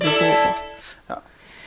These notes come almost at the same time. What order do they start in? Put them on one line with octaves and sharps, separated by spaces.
D5 E4 A4